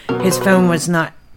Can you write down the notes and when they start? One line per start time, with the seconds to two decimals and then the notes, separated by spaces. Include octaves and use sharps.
0.09 B2 F#3 B3 A#4
0.20 B4
0.31 C5
0.41 B4
0.52 B2 F#3 B3 C#5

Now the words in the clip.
His phone was not